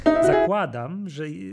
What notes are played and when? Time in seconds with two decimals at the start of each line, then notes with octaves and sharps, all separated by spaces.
0.06 D#4
0.15 E4
0.23 F#4
0.32 E4 G#4